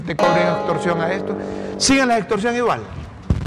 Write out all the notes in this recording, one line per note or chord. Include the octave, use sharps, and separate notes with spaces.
G1 G#3 C#4